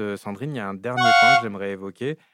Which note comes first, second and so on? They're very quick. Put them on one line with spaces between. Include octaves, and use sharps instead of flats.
F#5 C#6 F5